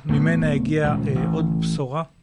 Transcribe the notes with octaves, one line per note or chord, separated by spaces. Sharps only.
D1 A3 B3
D#1 C#2
A1